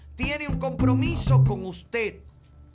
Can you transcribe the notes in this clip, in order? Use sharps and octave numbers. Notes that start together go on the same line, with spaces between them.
D#4
E3 C4
A2 C4
E1
G2 C3
A#3